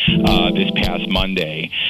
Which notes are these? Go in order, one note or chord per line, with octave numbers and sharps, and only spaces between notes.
E3 F3 G3 A3